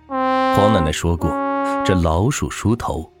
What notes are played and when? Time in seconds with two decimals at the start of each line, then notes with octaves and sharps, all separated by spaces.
0.11 C4
1.21 C#4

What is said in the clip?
黄奶奶说过，这老鼠梳头。